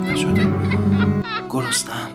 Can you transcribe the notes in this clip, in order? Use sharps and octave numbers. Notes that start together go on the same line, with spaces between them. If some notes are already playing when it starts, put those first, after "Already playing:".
Already playing: F#3
D3
G2 G#3
G3
F#3
D3 G3
G2 G#3
G3
D3
G#3